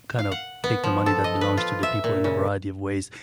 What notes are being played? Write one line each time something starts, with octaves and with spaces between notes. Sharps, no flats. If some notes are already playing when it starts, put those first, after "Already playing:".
F5
F#5
B3
F3
A4
D#5
B4
F4
E5
A#2
C#3